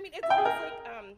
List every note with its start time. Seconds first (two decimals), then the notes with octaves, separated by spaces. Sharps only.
0.23 E5
0.30 G5
0.38 G#4
0.45 A#4